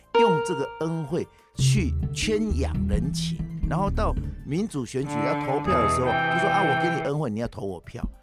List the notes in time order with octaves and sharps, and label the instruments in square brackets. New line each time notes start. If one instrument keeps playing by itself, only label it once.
[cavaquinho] A#4
[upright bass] C3
D#2
D3
D#4
D#2
D#1
E3
E3
D#3
D1
D2
[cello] D3
[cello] E2 B2 [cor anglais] G#4
[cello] C3 E3 [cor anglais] G5